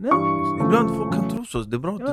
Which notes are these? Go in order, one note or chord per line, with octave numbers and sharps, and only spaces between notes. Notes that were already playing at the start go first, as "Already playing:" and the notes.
G2 E3 G3 C#6
E2 C#3 F3 A3
E2 C#3 F#3 A3